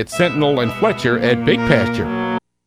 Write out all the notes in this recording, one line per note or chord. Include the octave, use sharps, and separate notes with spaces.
B2 G#3 B3 E5
E5
A#2 A#3
A#4
B2 F#3 A#3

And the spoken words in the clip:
at Sentinel, and Fletcher at Big Pasture.